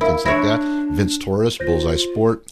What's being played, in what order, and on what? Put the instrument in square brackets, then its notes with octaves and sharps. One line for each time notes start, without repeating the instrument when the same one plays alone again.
[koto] E4 [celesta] A#4 F5
[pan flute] D4 [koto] E4 C#5 [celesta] G#6 A#6
[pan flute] F4 [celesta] C5 G6 A#6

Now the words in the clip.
things like that. Vince Torres, Bullseye Sport.